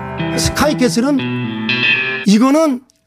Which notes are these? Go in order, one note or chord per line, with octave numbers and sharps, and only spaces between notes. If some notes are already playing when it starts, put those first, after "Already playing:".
Already playing: E2 C3 G3 C4
E3
B2
A2
B2
D3
C3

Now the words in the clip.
스카이캐슬은 이거는